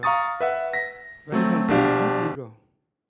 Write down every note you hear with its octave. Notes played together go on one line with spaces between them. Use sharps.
F5 A#5 C#6 D#6 A6
B4 E5 F#5
A#6 B6
F#3 A3 C4
A#1 B2 D4 G4 F5